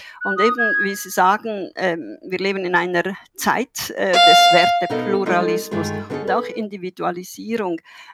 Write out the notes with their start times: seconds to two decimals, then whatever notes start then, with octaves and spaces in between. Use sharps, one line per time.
0.20 F#6
0.36 D#6
0.57 G#6
4.13 F5
4.90 B2 B3 D#4 A4 A#4 D#5
5.26 G3 G#3 A#3 D#4 F4 A4
5.71 D2 G2 D#3 G#3 A3 F4
6.10 D3 B3 C#4 D#4 G#4 A4
6.27 B4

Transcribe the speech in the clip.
Und eben, wie Sie sagen, ähm, wir leben in einer Zeit äh, des Wertepluralismus und auch Individualisierung.